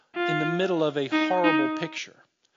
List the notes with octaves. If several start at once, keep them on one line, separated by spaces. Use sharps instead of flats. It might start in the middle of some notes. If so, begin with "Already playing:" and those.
F4
D#4
D#4